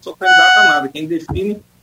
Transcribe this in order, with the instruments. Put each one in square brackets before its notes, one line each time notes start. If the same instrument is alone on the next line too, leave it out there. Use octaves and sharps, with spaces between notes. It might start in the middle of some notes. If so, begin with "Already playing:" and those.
[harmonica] F#5